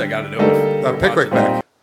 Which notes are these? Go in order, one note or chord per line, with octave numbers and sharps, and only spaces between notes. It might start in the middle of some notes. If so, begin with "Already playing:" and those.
Already playing: D3 G3
D3 G3 A#3 D#4 A4
A#2 G3 C4 D#4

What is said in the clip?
I got to know if uh, Pikwik watching- back.